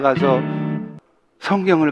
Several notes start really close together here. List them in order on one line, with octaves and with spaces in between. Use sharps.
E3 F#3 D4 D#3 A3